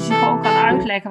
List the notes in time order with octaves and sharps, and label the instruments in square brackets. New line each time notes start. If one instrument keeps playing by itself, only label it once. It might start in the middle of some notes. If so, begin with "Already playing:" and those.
Already playing: [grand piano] C3 E3
[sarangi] A4
A4
[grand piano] F#3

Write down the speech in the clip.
ze gewoon kan uitleggen